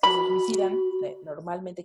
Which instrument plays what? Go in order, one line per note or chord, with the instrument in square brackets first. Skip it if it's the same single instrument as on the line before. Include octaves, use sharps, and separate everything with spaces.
[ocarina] F#4 [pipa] B5